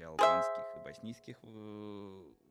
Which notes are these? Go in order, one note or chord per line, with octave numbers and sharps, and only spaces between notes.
G#4 C5 E5